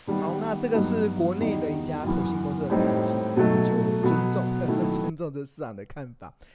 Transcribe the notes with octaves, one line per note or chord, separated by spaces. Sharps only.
D#3 G3 B3
G2 F#3 B3 D#4
E2 D#3 G3 B3 D#4
F#2 E3 B3
A2 G3 C4 D#4
B2 F#3 A3 D#4
B2 F#3 B3
D#3 F#3 A3 E4